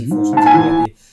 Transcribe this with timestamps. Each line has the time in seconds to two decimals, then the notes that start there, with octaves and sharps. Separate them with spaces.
0.11 G#2
0.33 G#2 A5
0.46 G#5
0.54 E3